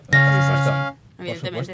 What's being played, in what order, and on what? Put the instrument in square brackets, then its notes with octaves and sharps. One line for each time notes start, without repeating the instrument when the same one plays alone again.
[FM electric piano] C#3 [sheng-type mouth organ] C#4 F5 [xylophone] A#6